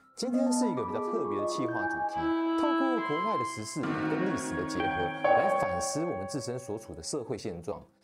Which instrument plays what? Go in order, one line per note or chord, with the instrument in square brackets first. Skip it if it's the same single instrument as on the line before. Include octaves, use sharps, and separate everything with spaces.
[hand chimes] B3
D#5
A5
B5
D6
G#4
F4
C#6
D#5
E4
G6
G#5
[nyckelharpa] E4
C6
[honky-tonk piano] D#3 [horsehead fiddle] A3 F#4 [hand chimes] C4
[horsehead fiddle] C#5
[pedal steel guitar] G5
[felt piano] C#5 G5